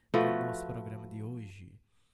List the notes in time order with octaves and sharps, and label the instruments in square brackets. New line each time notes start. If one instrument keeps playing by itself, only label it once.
[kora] F3 A3 F#4 B4